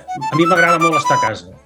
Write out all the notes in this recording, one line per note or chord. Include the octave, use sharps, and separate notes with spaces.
F#5
A5
C6
D6
E6
F#6
E6
D6
D6
B5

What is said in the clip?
a mi m'agrada molt estar a casa.